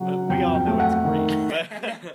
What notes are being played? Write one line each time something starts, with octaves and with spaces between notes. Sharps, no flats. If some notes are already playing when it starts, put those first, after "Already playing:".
Already playing: C#3 F#3 F#5
F2 G5
G5
A3
F#5
D#3